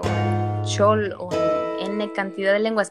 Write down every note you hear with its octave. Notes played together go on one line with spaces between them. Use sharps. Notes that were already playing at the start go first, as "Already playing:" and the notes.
G#2 F4 B4 F#5
E4 A4 B4 D#5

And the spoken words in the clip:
o en chol o en n cantidad de lenguas